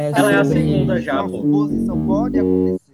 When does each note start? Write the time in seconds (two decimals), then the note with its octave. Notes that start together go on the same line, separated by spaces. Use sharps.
0.17 C#3
0.51 D#2
1.11 F#2
1.42 D3
1.69 F#1
1.91 D#2
2.07 G1
2.33 F#2